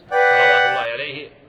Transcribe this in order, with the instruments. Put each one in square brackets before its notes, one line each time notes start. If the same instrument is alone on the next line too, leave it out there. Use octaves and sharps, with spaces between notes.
[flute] B4 [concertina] D5 G5 [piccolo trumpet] F#5